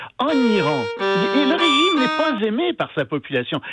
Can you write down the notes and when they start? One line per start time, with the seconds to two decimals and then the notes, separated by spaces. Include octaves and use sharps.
0.29 A#4
0.99 G3
1.60 D6
1.97 D#4